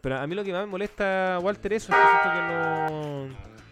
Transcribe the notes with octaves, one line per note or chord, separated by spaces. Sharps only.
G4 A#4 D#5 F#5